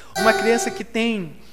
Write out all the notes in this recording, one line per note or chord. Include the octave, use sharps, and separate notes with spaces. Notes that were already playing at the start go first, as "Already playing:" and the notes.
F#4 G4 E5 G5